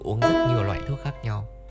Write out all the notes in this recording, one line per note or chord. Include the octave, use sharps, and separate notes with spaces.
E4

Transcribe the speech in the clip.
uống rất nhiều loại thuốc khác nhau